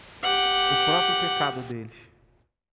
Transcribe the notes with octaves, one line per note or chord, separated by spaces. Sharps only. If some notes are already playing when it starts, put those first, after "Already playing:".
G4 F#5